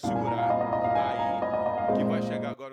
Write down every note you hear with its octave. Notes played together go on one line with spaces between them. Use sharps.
C2 A#2 A#3 F5
G#5
A#5
F5
D#5
D#5
D#5
F5
G#5
A#5
D#5
D#5
D#5
F5
A#2 G#3 C4 D#5